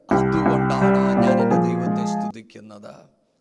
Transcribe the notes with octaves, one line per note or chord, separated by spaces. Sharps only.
C2 G4
C2
G3
A#2 D5
C5
A#4
F3 G#4
G#3